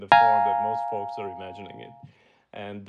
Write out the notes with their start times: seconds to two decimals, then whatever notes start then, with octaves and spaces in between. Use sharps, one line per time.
0.12 F5 G#5 A#5